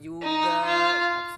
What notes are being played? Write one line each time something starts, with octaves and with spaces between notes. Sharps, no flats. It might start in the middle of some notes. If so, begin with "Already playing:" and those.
D#4
F4